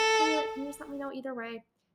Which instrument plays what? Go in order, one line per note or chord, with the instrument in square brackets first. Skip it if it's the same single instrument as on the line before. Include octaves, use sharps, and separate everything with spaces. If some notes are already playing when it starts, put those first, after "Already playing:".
Already playing: [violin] A4